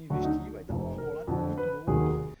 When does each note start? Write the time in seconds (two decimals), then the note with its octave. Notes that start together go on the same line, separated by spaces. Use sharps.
0.10 D2 D3 F#3 F#4
0.24 D#4
0.69 F1 F2 F3
0.98 A#4
1.28 F2 D3 F3
1.57 B4
1.87 F1 D#2 D#3 F#3 G#4